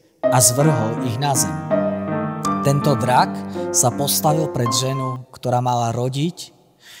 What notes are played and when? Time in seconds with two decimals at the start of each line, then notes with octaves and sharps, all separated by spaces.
0.23 C3 D#5
0.60 D#3 A#3
0.97 C3
1.35 D#3 A#3
1.70 G2 D#5
2.08 D#3 A3
2.45 G2 D6
2.81 D#3 A3
3.18 G2
3.55 F3 C4
3.91 G2
4.28 F3 C4
4.66 C3 C6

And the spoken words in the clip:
a zvrhol ich na zem. Tento drak sa postavil pred ženu, ktorá mala rodiť,